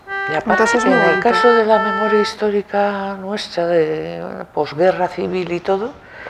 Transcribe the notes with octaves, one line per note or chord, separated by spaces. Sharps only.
G4
F#4
A#4
A4
G4
A4
A4